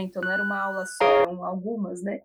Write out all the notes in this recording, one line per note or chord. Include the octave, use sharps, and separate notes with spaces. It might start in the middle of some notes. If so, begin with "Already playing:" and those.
F#6
G#4 C#5 F5 A#5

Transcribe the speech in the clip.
Então não era uma aula só, eram algumas, né?